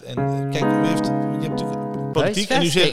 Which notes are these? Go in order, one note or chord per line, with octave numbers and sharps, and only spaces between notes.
C#3
G#3 B3 D#4
C#3
G#3 B3 D#4
C#3